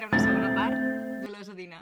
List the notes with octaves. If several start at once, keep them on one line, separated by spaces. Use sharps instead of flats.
A3 C4 A6